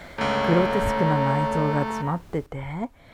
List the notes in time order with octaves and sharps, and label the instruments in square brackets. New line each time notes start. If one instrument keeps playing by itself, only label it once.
[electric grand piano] G1 C#2 [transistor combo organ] A3 [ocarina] C#5 [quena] A#5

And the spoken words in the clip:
グロテスクな内臓が詰まってて